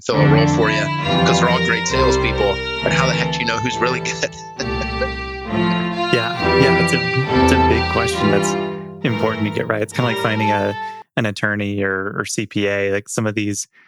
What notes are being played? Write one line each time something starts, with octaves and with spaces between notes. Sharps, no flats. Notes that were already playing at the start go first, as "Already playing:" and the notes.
F2 D3 A3 D4
E4
F2 E3 G3 F4
A#4
C2 C3 G3 C5
A#4
D2 C3 E3 A3
A4
A2 E3 G3
C2 A#2 A3 G4
A2 F3 A3 F4
F4
F2 E3 G3 G4
E2 C3 G3 A4
G4
G2 E3 G3 F4
G2 E3 A3 A#4
A2 G3 A#4
A4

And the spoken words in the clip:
fill a role for you because they're all great salespeople but how the heck do you know who's really good yeah yeah it's a it's a big question that's important to get right it's kind of like finding a an attorney or, or cpa like some of these